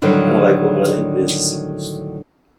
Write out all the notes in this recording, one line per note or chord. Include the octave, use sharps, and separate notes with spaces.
A2 D3 D#3 F#3 G3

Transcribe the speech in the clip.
ela vai cobrar da empresa esse custo.